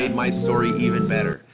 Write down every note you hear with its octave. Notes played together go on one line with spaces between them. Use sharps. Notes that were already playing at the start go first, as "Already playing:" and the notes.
Already playing: C4
A3
F#3
B2 A#4
D#3 A4
A#3
F#3 A4
D#3
D#3 G#4